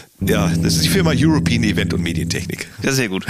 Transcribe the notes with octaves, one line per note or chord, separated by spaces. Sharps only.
E2 G2